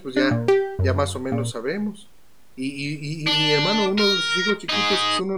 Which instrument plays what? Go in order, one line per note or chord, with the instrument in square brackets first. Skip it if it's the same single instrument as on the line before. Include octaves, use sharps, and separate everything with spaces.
[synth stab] D4
A#2
G4
F#2
A#2
[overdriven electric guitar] D4
A#4
D#4 G#4